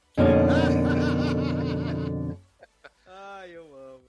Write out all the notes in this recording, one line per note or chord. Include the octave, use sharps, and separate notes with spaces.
F2 B2 D3 A#3 C#4 D#4